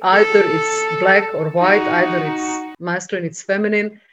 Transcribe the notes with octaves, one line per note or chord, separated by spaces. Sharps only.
A4
D#4 F#4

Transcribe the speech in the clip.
Either it's black or white either it's masculine it's feminine.